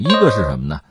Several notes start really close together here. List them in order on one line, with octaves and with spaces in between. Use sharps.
C#5 C5 D#5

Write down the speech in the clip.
一个是什么呢？